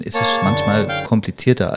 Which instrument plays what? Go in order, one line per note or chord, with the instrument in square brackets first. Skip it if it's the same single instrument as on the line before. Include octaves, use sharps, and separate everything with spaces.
[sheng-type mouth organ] A#3 C#5 A5 [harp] G5
[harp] G#4
[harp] F#1 D3 [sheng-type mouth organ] A5 C#6
[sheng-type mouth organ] F5 G5